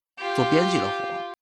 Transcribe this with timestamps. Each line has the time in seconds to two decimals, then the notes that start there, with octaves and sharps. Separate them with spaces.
0.19 F4 G4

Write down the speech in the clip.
做编辑的活儿，